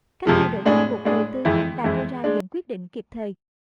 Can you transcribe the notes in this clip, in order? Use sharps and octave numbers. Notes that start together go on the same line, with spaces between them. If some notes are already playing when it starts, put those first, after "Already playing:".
F2 C3 F3 G#3
A2 G#3 D4 G#4
A2 G#3 D4 G#4
F2 E3 G#3 C4 E4
F2 E3 G#3 C4 E4
G#3 D4